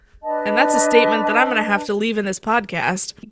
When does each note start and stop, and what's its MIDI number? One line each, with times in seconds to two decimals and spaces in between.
0.23 1.82 62
0.23 1.82 71
0.23 1.82 75
0.23 1.82 81